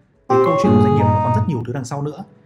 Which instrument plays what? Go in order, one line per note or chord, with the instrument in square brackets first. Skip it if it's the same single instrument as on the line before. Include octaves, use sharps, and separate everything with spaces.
[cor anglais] C4 [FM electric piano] G4
[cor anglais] C#5 [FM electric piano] C6
[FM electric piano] G2 A#2 [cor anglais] G#4
[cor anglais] D#4